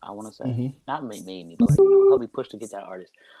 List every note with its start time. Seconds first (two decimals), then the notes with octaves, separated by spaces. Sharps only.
1.60 A#3
1.69 D3
1.78 G4